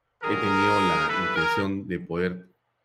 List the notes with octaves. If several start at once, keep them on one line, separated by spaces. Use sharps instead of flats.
G2 D#3 F#3 G#4 A#4
G2 E3 A4 B4
G#4 A#4